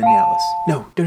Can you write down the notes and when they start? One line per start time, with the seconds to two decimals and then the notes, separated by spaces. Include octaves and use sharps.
0.03 F5 A5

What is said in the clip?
in the atlas. No, don't